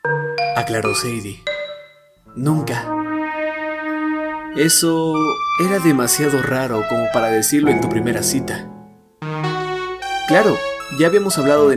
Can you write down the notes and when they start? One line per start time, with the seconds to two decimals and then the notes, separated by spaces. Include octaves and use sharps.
0.05 D3
0.38 F5
0.85 F#4
1.47 D5
2.45 A#2
2.80 D#4
4.52 F#6
5.15 D6
5.64 C4
6.06 F#4
6.74 E5
7.11 G5
7.63 E1 A#2 E3 F#5 G#5 C#7
9.22 D#3
9.43 F#4
10.02 G5
10.30 C#5
10.80 E6
11.31 E5
11.57 G#2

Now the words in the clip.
aclaró Sadie. Nunca. Eso era demasiado raro como para decirlo en tu primera cita. Claro, ya habíamos hablado de